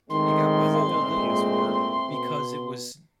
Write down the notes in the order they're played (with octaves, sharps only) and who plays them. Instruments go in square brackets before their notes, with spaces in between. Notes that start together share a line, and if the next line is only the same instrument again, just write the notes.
[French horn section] E2 G#2 G#3 [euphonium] D#3 [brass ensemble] A3 C4 [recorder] C6
[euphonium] A#2
B2